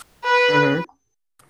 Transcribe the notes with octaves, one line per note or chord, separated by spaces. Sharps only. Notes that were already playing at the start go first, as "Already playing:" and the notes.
B4